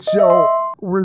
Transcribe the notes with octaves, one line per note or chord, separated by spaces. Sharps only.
D#5
E5
C6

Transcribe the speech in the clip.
so we're